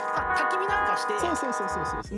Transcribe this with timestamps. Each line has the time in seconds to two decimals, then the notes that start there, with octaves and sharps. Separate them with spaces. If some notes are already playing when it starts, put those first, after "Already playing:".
Already playing: D#3 G#3 B3
0.29 F#4
0.69 G#4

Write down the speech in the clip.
あ焚き火なんかしてそうそうそうそうそうそう。